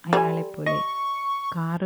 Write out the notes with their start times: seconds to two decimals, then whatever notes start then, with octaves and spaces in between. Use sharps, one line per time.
0.13 G3 A4 C5 G#5
0.66 D#5 C#6